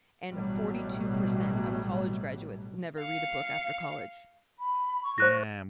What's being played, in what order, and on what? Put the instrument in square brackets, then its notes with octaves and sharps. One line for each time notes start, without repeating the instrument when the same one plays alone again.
[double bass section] A1 B2 F#3 G3 A3
[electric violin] F5 C#7
[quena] B5
C#6
[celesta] C5 F#6 A#6